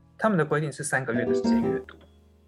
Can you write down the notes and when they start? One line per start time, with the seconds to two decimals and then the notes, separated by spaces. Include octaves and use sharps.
1.14 B3 E5
1.27 B3 E4 G4
1.44 A#3 E4 F#4 C5
1.62 E3 C4 G4 F#5 G5